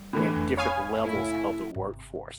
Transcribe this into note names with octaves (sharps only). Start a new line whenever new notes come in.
A2 D3 E3
C#5 F5 G#5 B5 D#6
A3 E4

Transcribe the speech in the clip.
and different levels of the workforce.